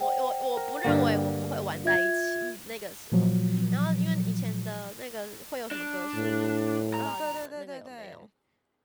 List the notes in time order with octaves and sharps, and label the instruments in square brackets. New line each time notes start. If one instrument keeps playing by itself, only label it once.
[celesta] C5 F#5 G5
[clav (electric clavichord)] A#4
G2 D3 A#3
[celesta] F4 E5 G#6
[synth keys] A#2 F3 F#3
[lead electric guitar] D4
[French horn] A2
[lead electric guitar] A#5